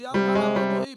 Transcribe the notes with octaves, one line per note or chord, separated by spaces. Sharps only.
C3 G3
G#3
G3